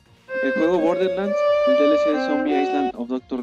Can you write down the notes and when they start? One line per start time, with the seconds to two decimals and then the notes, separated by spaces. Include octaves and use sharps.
0.30 C5
0.78 C#5
1.27 D5
2.15 C4
2.49 F#4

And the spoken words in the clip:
el juego Borderlands, el DLC de Zombie Island of Dr.